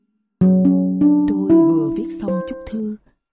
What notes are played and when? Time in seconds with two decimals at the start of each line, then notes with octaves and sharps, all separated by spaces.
0.41 F#3
0.65 C#4
1.01 D4
1.50 E4
2.28 C5